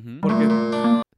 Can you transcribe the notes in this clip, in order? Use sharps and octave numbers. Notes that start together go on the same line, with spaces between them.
G3
A#2 A3
A#2
D4
A#3